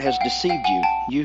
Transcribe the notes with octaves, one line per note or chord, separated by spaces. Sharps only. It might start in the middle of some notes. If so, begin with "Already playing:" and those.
F#5
F5 G5
F5 G5
F#5 G#5
G5 A5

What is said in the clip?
has deceived you, you